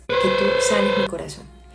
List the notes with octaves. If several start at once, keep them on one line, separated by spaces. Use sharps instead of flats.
B4 C5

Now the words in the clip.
que tú sanes mi corazón.